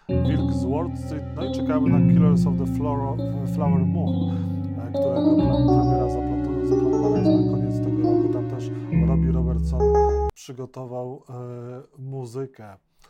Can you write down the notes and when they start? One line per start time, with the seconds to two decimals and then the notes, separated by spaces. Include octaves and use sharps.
0.09 E2 B2 F#3 C#4
0.25 C4
0.39 C#4
1.41 C4
1.86 C2 A#2 F3
3.19 C#4
3.62 G2 D3 F3
4.07 C4
4.13 B3
4.21 C4
4.94 C#4
5.16 D4
5.24 D#4
5.38 C2 B2 F#3 C#4
5.53 D4
5.68 F#4
5.83 F#4
6.71 G4
6.93 A4
7.03 G#4
7.15 C2 A#2 F#3 F#4
7.25 D#4
7.30 D4
8.04 F4
8.92 C#2 C#3 E3
9.80 G#4
9.95 G#4
10.09 G#4